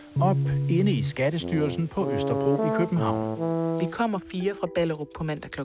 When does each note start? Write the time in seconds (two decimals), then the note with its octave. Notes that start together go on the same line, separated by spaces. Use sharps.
0.16 C#3
1.41 F2
2.00 C#3
2.58 A3
2.97 A2
3.37 E3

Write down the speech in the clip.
op inde i Skattestyrelsen på Østerbro i København. Vi kommer fire fra Ballerup på mandag kl.